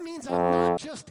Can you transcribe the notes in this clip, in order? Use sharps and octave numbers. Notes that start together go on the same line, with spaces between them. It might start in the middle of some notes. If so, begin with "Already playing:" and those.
F2